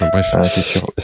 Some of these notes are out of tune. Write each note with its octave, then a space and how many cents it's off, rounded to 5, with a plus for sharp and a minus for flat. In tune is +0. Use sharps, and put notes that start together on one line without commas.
E5 +5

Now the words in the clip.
Bref. Ah, c'est sûr.